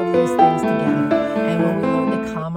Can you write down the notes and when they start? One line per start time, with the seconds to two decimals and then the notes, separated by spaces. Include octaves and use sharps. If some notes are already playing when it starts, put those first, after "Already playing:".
Already playing: F4 A4
0.14 B3
0.39 E4 G4
0.63 A3
0.87 D3
1.11 D4 E4
1.36 A3
1.59 E3
1.83 C4
2.07 A3